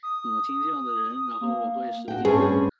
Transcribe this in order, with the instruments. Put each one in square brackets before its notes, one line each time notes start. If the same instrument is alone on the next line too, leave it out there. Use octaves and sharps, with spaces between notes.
[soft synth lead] D#6
A#3
[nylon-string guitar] F#4 G5
[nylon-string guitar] G2 C4 C#4 [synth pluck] G#4 [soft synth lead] C#6